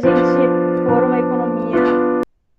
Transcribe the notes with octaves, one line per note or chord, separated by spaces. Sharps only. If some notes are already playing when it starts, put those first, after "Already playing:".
F3 B3 D4 F4
F3 B3 D4 F4
B3 D4 F4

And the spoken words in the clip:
gente for uma economia